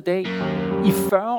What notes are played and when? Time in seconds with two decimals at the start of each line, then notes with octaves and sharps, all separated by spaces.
0.25 F#2 A#3
0.40 D#2
0.56 A#3
0.71 G3
0.88 G3